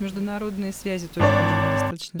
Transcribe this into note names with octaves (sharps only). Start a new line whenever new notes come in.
G#1 D4 C#5 D5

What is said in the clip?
международные связи тоже, по-моему, достаточно